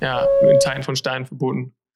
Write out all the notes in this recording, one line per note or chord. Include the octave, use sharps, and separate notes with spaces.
C#5